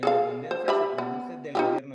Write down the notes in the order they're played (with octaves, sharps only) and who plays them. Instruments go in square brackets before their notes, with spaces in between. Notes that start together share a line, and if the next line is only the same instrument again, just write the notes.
[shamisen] G#4 A4 F5
C5
G4 E5 B5
B3
D#4 F4 G4